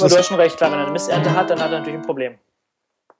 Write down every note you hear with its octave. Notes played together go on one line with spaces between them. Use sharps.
C#5 D#5
G3 D4
D3 D#3 G3 G#3
E4 C5
A#3 C5 F#5